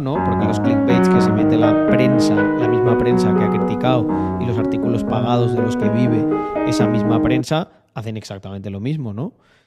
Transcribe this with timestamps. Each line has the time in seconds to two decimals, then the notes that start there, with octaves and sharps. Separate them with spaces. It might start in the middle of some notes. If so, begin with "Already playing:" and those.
0.15 F#2
0.39 G#2
0.64 C#4
0.89 F#3
1.13 G#2
1.38 D#3
1.63 D#4
1.88 G#3
2.12 D#3
2.37 B4
2.61 F#4
2.86 B3
3.11 F#3
3.35 G#4
3.60 B3
3.84 D#3
4.09 F#2
4.33 F#4
4.58 C#4
4.82 G#3
5.07 B2
5.32 F#4
5.57 B3
5.82 G#3
6.06 D#3
6.31 G#4
6.55 D#4
6.79 G#3
7.05 D#3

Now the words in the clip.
¿no? Porque los clickbaits que se mete la prensa, la misma prensa que ha criticado, y los artículos pagados de los que vive esa misma prensa, hacen exactamente lo mismo, ¿no?